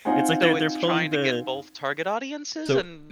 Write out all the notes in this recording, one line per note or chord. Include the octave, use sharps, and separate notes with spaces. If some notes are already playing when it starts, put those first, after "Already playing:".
C4 D#4 F4 C5 F#5 G#5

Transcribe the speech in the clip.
It's like so they're they're it's pulling trying to get both target audiences So and